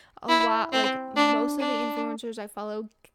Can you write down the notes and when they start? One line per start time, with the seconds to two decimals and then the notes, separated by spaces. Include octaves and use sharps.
0.28 E4
0.72 C4
1.16 D4
1.59 D4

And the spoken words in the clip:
a lot like most of the influencers i follow